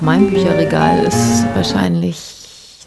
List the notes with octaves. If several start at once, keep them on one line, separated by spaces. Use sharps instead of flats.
C4
G4
F#3
D5
A#3
G#5
G#4
A#2
A#3
C#3
F2
C#4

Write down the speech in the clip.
mein Bücherregal ist wahrscheinlich,